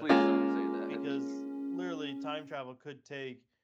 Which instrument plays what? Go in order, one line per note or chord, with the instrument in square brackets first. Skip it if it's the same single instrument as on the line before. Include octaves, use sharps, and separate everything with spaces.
[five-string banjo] G#3 A#3 F4 [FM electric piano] C#4